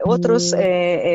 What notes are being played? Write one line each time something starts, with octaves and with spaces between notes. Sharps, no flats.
F3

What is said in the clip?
outros eh,